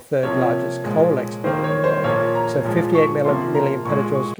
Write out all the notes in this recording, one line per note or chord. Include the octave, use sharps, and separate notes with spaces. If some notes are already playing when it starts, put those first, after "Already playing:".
C3 F3 A#3 C#5
A#2 F3 G#3
D#3 A#3 C5
C#5
C5
A#2 F3 A#3 C#5
A#5
A#2 F3 G#3
C#6
C3 F3 A#3 C6
A#5
A#2 G#3 C#6
C#6